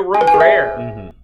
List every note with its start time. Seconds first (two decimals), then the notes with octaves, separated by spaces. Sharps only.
0.14 G#5
0.21 B4
0.27 G#5
0.34 G#4
0.40 E5